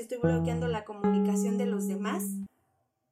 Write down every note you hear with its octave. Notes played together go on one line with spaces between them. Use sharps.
F2 E3
G3 G#4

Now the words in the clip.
estoy bloqueando la comunicación de los demás